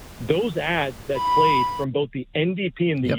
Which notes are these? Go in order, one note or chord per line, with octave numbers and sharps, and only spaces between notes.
B5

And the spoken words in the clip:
those ads that played from both the NDP and the yep.